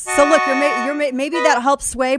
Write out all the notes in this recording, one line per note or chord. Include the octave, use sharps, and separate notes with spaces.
F#4 D#5 A5 C#6
B4 D#5 B5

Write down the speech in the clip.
So look, you're you're maybe that helps sway.